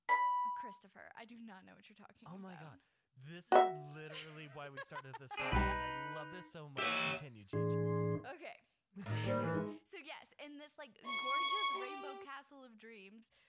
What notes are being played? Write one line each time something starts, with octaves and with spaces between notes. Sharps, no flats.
B5
F#4 E5
C4 D4 G#4
B1 G3 D#4 B4
G4 C#5 E5
A2 E3 D4 G#4 C6
A2 D#3
G3 A#3 G4 C5
E3
G#3 D#4 E4
C#6
G4